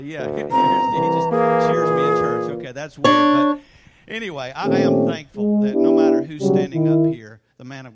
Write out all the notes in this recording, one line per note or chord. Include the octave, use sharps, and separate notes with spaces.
D2
G1 C4 A#5
C2 E3
A#3 G#4
A#2
D4 C#5
A#2 D#3 A3 C4 C#4 G4
G#3
B3 D4 E4 G4
B1 C#3 F#3 G3
D#3 E4